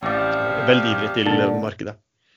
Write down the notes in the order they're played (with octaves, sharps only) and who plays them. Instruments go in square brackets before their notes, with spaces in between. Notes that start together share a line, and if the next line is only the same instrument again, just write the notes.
[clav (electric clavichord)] A1 D5 [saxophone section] C3 F3 G3
[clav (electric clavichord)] A#2 D3 A5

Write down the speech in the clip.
veldig ivrig til markedet